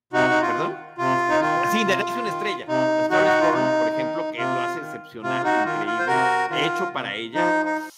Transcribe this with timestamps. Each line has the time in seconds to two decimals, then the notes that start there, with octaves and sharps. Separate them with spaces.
0.13 C3 D#4 F#4
0.30 D#4
0.42 F4
0.56 D#3
0.98 C3 F4
1.30 D#4
1.41 D#3 F4
1.83 C3
2.25 D#3
2.68 C3 D#4
3.10 D#3 D#4 F#4
3.27 F#4
3.41 F4
3.53 C3 D#4
3.95 D#3
4.37 C3 F4
4.80 D#3
5.22 C3 F4
5.44 D#4 F#4
5.65 D#3 F4
5.86 F4
5.99 C5
6.07 C3 F#4 A#4
6.50 D#3 F4
6.92 C3
7.34 F3 D#4
7.65 D#4